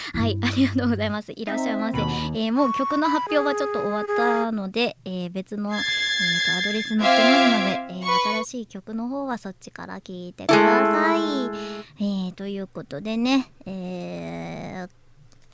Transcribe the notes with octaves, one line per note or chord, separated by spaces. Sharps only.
G2 E4
C4 D#4 E5
D#2 B2 B5
C#6
B5
G#4
G#4
G#6 A6 C7
C4 F4 E5 F5 D6 G#6
B4 C#6
G#3 A3 E4